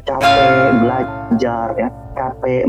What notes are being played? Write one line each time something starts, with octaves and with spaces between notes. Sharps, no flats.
A2 C#3 C#4 F4 F5 G#5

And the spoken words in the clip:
capek belajar ya. Capek